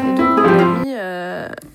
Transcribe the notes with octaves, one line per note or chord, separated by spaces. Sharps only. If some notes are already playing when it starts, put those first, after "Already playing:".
Already playing: C4
E4
G#4
F3 G4
F4